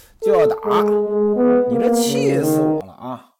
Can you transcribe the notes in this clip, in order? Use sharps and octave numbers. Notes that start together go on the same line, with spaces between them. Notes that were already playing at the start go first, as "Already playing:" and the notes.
A4
G#3
G#3
B3
A#3
C#3
D#3